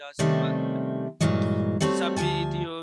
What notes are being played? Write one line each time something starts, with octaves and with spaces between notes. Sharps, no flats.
C3 D#3 G3 A3 C4 C#4
G2 A#2 E3 F#3 G#3
G3 A3 C4 F#4 C#5
D2 G2 F3 G#5 A5